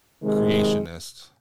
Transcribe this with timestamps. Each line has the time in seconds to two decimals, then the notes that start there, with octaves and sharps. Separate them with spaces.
0.23 C3 D#3 G#3